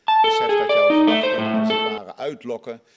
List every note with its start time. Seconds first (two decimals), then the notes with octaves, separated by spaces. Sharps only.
0.08 A5
0.24 A4
0.49 G#4
0.69 D5
0.90 D#4
1.07 A3
1.23 C5
1.38 A2
1.54 A3
1.70 A4